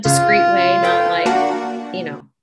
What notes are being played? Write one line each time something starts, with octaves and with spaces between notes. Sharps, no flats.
C#3 F4
A4 B4 G5
A#3 D4 F#4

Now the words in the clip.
discreet way, not like, you know,